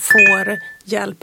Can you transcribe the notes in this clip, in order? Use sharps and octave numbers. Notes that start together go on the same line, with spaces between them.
A6
D#7
A6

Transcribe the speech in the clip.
får hjälp